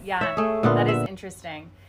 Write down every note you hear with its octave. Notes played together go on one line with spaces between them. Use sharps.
C#5 E5
A3 G#4
A#2 D3 B3 F4
E5